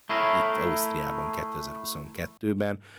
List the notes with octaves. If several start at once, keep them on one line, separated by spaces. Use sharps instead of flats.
A3 E4 G#4 A#4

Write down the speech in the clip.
itt Ausztriában 2022-ben,